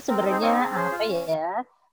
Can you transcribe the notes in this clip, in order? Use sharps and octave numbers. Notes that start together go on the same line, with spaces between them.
C4 A#4
A#4
D#4
G#4 C5
C4 A#4 C#5
G#4
C#4 G#4 C5
F4
C#4